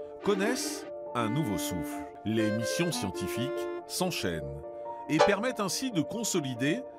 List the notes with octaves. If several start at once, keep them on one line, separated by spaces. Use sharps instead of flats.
D4 D#4 G4
D4
C5
C5
B3
F4
A4 B4 C#5 D5 G5 G#5